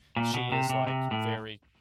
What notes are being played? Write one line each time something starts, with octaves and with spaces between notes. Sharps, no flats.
A#2
B2
C3
C3
C3
A2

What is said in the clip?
She is like very